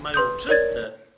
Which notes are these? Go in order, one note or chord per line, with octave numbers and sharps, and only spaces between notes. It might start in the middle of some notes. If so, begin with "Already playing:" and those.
B4 C6 D#6 G6
A#4 C#5 D5 G#6 A6